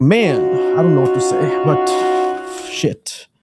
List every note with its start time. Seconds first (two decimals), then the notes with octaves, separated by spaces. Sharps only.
0.19 C#4 D#4 F4 F#4